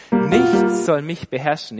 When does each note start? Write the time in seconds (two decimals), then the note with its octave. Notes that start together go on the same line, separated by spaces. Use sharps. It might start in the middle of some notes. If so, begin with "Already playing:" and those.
0.12 G3 A#3
0.32 B2 F4
0.53 G3 A#3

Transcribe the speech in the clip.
Nichts soll mich beherrschen.